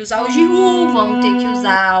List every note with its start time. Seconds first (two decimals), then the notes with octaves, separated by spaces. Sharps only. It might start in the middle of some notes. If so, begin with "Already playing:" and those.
0.18 B3
1.08 B3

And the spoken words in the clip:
usar o Giroud, vamos ter que usar